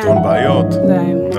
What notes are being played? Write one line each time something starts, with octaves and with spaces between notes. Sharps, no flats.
A#1 G#2 E3 E5
F#5
E5
D#5
A#1 G#2 E3 C#5
F#2 C#3 E3 A#3 C#4